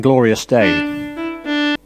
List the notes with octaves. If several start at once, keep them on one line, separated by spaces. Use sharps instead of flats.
D4
E4
D4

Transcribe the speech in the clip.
glorious day.